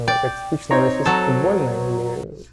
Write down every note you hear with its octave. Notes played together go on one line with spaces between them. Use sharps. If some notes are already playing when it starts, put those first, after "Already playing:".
D5 G5
C4 D#4 C5 C#5 A#5
F#3 A4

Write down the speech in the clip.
назвать, как типичная российско-футбольная или...